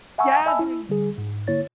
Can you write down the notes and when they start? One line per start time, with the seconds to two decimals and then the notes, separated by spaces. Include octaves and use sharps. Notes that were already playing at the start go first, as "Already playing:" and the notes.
0.18 E5 F#5 G#5 A#5 C#6 E6
0.46 D#5 E5 G#5 A5 B5 E6
0.59 E4
0.89 D3 G3 G#4
1.18 G#2
1.47 D3 A#3 E4 C#5 A6